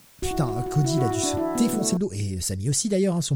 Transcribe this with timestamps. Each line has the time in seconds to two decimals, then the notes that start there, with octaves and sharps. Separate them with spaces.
0.22 F#4
0.31 E4
0.49 F#4
0.66 F#4
0.84 E4
0.98 F#4
1.11 E4
1.24 D4
1.37 E4
1.55 B3
1.73 A3